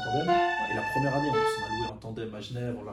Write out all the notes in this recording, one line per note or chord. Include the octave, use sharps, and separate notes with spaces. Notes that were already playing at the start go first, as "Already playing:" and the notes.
Already playing: F#5
F4 A5
A4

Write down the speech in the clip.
tandem. Et la première année, en plus, on a loué un tandem à Genève, on l'a